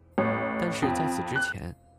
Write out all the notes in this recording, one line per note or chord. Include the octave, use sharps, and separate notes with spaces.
A1
F2
F#6